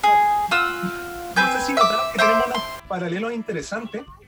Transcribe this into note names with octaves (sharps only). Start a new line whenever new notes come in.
G#4
F4 F#5 E6
C4 B4 G#5 G6
E5 D6
C5 E5 C6 D6
C6